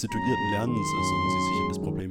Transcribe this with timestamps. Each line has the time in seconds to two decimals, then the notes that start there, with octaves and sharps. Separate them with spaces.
0.10 F#2 A#5
0.39 G#3
0.68 D#3 C6
0.97 F#2
1.26 F#2
1.53 G#3
1.83 D#3